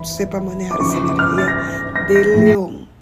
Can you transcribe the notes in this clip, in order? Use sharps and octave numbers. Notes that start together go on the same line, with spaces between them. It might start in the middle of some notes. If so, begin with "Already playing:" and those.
Already playing: E3 B5
D6
C#3 F3 C#6
D6
D6
F6
A6
A#6
A#6
A#6
A2 F3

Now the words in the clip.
sepas manejar esa energía del león,